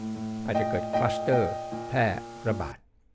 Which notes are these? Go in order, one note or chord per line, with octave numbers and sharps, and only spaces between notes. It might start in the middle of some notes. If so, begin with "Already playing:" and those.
Already playing: A2
A2
A#2 D#5 G5
A#2 D#5 G5
A#2 D#5 G5
A#2
A#2
A#2